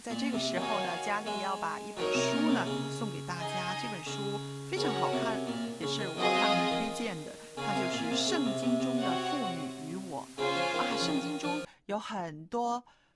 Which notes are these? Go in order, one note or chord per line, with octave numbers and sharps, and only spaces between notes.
A#2
C3
D#3 D#4 F#4 C#5 F5 G#5
G#3
F#3 D#4 A#4 C#5
C3
A#2
C3
C#3
D#4 G#4 D#5 G#5
C#3
C#3 C#4 F#4 A#4 C#5 F#5
C3
A#2
C#3
D#3
F#3 C4 F4 G#4 D#5
G#3
F3
D#3
C#3 F4 A#4 F5 G#5
C3
A#2
C3
C#3
C3
C3
C3
C4 F#4 C#5 F#5
C#3 C#4 F4 C5 F5 G#5
F3
D#3
C#3
F3
D#3
F3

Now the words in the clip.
在这个时候呢，佳丽要把一本书呢送给大家，这本书非常好看，也是我大力推荐的。它就是《圣经中的妇女与我》啊，圣经中有很多